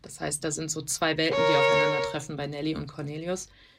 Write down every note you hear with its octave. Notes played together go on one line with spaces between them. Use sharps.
A#4 C#5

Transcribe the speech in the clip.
Das heißt, da sind so zwei Welten, die aufeinandertreffen bei Nelly und Cornelius.